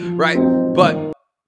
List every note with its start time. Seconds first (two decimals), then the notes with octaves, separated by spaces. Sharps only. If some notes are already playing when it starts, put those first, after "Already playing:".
Already playing: F3
0.35 C4 D#4
0.80 D#3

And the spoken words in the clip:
Right. But